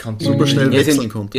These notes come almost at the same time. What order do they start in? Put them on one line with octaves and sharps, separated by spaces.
E3 C#3 C#4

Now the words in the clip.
super schnell wechseln ja, konnte.